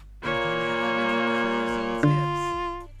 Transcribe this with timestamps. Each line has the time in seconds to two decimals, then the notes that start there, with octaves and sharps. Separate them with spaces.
0.23 A#2 A#3 C#5
2.03 D3 F4